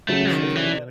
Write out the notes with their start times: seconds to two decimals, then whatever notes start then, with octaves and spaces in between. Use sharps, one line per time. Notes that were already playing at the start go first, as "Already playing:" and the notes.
0.09 C#3 F#3 A3 C#4
0.32 D#3
0.55 E3